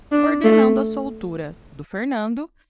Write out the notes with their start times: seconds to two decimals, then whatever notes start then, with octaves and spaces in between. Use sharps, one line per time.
0.12 D4
0.44 A3